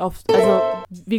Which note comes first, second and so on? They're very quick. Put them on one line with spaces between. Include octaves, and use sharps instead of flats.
A4 A#4 E5 C5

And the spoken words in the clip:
auf. Also, wie